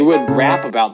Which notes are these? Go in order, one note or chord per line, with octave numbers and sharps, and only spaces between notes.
G#4 C#5 G#5
C#3 A4
C#5 E5 A5